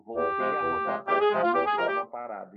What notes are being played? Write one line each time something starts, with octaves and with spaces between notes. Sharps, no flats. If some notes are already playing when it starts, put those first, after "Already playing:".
E2 G4
C3 F3 G#3
E2
C3 F3 G#3
E2 G4
G#4
C3 F3 G#3
F4
E2 G4
G#4
C3 F3 G#3 A#4
G4